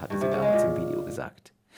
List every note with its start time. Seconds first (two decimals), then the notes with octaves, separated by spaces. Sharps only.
0.10 G2
0.21 C3
0.31 C#3
0.42 G#3
0.53 A#2